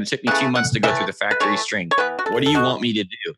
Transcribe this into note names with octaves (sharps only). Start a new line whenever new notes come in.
C#3 E3 A3 F#5
F#5
E3 A3 E5
B4
E3 A3 C#5
C#5
E3 B3 B4
F#4
A4
A4
B2 F#4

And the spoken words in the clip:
It took me two months to go through the factory string. What do you want me to do?